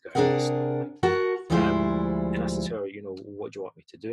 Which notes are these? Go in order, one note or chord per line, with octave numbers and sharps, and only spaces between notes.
C3 D4 D#4 G#4 A#4 F#5
F#4 A#4 F#5 A5
D2 F3 G3 G#3 E4 C5